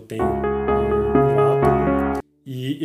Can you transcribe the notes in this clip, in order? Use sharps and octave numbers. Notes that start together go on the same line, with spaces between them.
C#2 F#4
G#4
C#2 G#4
G#4
C#3 G#4
G#4
C#2 F#4
C#4